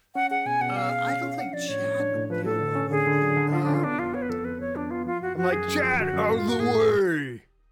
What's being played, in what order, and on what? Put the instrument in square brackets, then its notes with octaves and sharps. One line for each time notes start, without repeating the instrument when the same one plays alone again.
[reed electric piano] C#4 [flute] F#5
[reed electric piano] G#4 [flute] F#5
[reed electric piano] B2 [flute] G#5
[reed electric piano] B2 [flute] F#5
[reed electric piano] B2 [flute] F5
[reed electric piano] G#4
C#4
C#4
[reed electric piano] D4 [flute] F#5
[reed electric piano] F3 [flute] D5
[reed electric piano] A2 [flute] C#5
[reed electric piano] A2
D4
A2
[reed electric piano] F3 [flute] B4
[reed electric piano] A2 [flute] A4
[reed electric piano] D3
C#4
[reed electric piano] D3 [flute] G#4
[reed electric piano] D3
F#3
D3
[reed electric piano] D3 [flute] F4
[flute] D4
[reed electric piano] C#4
[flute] F4
[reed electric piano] B3 [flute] D4
[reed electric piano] F2 [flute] F4
[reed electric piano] B3 [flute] C#5
[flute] B4
[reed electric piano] F2 [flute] A4
[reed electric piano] F2 [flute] B4
[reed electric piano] F2 [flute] C#5
[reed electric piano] F2 [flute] D4
[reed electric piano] B3 [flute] F4
[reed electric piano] F3 [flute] F4
[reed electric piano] F#2 [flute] F#4
[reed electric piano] F#2 [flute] F#4
[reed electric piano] F#2 [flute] G#4
[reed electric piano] F#2
F3
[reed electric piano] D3 [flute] F#4
[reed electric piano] F#2
A2
[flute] F4
[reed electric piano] A3 [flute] F#4
[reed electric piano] A2 [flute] G#4
[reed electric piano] A3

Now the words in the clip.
Uh, I don't think Chad would deal well with that. Um, I'm like, Chad, out of the way.